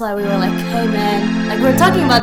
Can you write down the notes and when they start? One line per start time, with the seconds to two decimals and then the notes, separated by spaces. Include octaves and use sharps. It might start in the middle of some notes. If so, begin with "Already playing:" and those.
0.14 F3 A3 C4 G#5
0.51 G#5
0.88 A#5
1.61 A2 F3 A3 C#4 A5